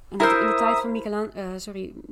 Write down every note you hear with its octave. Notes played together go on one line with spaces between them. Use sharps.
E4 A#4 C5 E5 A#5 D#6 E6